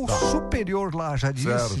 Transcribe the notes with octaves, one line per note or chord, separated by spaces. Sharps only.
C5
G3 C4 E4 G4 B4